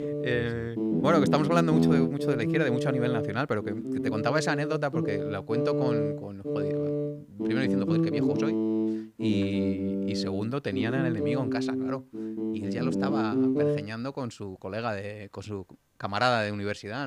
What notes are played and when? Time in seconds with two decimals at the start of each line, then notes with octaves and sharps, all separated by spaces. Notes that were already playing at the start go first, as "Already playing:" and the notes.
Already playing: D3
0.76 A2
0.92 E2
1.00 G2
1.16 G2
1.23 E2
1.36 G2
1.48 E2
1.71 E2
2.18 D3
2.42 E3
2.66 D3
3.61 A2
3.84 C3
3.98 C3
4.08 D3
4.93 E3
5.03 D3
5.50 D3
6.45 D3
7.39 A2
7.63 G2
7.87 E3
8.11 D3
8.18 C3
8.25 D3
8.34 A2
9.20 A2
9.29 G2
9.53 G2
9.77 G2
10.72 C3
10.79 A2
10.87 C3
10.95 E3
11.19 D3
11.43 C3
12.13 A2
12.37 A2
12.61 G2
12.77 E2
12.92 G2
13.08 A2
13.32 C3
13.56 D3